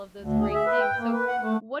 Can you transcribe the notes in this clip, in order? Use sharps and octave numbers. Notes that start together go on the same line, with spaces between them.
D2
G#4
E5
B4
G5
A#3
B4
F#5
A3